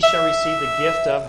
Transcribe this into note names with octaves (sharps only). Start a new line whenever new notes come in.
E5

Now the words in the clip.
shall receive the gift of